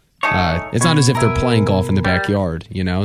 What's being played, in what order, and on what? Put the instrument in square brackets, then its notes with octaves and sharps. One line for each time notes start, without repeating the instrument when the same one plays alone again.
[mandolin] A3 D#4 G#4 [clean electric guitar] C#5
[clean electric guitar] B2 [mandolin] C#5
[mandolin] A#4 E5 G#5
[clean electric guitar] G3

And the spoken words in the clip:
Uh, it's not as if they're playing golf in the backyard, you know.